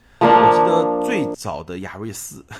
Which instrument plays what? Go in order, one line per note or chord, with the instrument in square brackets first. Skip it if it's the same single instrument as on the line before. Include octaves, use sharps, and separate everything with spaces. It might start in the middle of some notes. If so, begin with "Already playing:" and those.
[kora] F3 A#3 D4